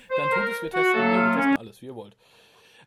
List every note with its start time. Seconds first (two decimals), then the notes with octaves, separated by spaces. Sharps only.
0.11 C5
0.32 A#4
0.74 F#4
0.94 A2 F#3 A#3 A4
1.15 F4
1.35 C#4